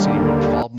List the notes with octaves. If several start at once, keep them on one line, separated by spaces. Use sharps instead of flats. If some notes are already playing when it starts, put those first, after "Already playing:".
Already playing: D#2 D3 G3 A#3